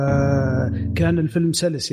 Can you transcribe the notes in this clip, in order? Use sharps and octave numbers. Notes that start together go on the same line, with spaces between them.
F2 A2 C#4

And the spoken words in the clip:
كان الفيلم سلس.